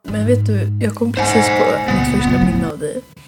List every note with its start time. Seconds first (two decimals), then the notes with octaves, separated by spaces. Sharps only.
0.08 G#2
1.17 D#4 C5 F#5 G#5
1.88 C#2 A#2 B3
2.24 F#2 A#2
2.42 A2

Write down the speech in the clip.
Men vet du, jag kom precis på mitt första minne av dig.